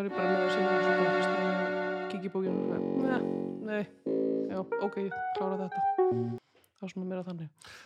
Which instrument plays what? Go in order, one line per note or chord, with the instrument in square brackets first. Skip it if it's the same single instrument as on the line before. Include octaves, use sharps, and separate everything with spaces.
[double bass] F#3 D4 [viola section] F#4 F5
[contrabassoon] F#1
A1
[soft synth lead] A#4
F#5
G#4
G5
F#4
A#2